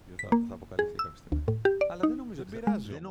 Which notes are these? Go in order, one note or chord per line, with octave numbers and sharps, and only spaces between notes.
B6
A#3
G#4
E6
D2
A2
G4
D5
D#4
G#3